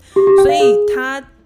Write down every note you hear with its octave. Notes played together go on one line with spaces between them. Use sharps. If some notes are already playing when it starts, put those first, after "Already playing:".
G4
G4
G5
F5
G#4